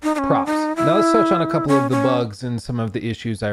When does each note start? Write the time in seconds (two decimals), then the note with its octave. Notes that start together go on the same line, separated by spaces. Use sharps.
0.03 D#4
0.15 D#4
0.19 C#4
0.46 D#4
0.76 E4
1.68 C#4
1.91 C#4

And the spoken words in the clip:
props. Now let's touch on a couple of the bugs and some of the issues I